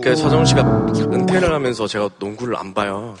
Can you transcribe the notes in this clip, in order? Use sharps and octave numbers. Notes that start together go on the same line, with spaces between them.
D#3
C2
C2
A#1
A2
A2
D3
F#3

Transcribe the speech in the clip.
그 서정훈 씨가 은퇴를 하면서 제가 농구를 안 봐요.